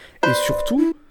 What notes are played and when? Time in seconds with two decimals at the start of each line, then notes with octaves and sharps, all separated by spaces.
0.23 B4 C5 D5
0.77 E4